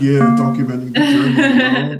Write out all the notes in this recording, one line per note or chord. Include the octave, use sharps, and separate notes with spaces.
A#3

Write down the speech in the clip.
Yeah, documenting the journey. You know?